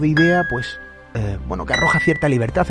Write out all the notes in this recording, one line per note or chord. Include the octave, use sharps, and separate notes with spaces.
G#6
B6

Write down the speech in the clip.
de idea, pues, eh, bueno, que arroja cierta libertad